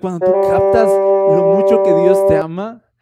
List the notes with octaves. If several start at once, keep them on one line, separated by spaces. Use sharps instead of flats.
F#3
G3